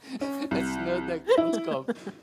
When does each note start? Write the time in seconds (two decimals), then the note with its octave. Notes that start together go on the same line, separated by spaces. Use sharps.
0.21 C#4
0.51 C2
1.38 E4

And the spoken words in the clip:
Et snødekt landskap